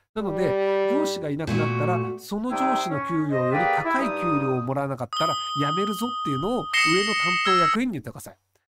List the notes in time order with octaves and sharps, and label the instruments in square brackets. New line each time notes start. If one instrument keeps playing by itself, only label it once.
[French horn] G3
[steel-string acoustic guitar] A#2 A3 F#4
[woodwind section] C3 G3 D#4 G#4 E5 G5
C#4
C5 D#5
A#3 G4 G#4 B4 D5 G5
E4
G2 G3 D#4 D#6
[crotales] D#6 G7
D#6 A#6 C7 C#7 E7 G7
E6 G#6